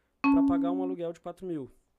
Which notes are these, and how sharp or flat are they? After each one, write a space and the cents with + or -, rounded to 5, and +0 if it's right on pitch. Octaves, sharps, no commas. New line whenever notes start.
C#4 +0 A5 +0